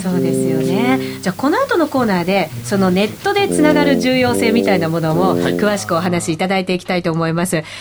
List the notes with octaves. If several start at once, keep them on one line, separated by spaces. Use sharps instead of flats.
C3
F2
G2
F2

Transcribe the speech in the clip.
そうですよね。じゃあこの後のコーナーでそのネットでつながる重要性みたいなものも詳しくお話しいただいていきたいと思います、